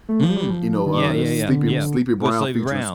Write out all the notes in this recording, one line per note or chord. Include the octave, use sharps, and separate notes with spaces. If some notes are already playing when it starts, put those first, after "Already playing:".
A3
F3
G3
F3
D#3
D3